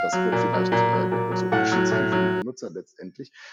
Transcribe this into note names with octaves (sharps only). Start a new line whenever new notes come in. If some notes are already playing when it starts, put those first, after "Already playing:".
Already playing: F5
F#3
A#2
F#3
A#2
F#3
A#2
F#3
A2 F#5
F#3
A2
F#3